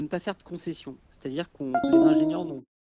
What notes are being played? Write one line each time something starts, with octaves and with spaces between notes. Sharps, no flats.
F5
C#4
E4
D#4